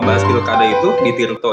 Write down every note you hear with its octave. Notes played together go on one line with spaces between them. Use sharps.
G2
C6
G5
B4
C5